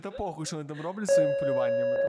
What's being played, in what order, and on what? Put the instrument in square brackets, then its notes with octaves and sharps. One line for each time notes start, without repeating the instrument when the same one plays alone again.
[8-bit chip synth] C#5